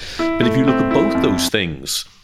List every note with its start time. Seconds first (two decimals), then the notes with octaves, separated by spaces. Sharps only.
0.19 E4
0.43 A3
0.68 C4
0.91 E4
1.15 F2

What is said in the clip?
But if you look at both those things,